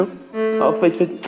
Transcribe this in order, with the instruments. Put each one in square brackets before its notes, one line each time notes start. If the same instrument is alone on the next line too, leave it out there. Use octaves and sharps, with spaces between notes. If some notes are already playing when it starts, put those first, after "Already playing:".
[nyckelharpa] A3